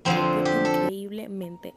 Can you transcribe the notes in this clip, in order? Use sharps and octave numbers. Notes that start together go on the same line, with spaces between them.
F2 D3 F3 C4
G4
A4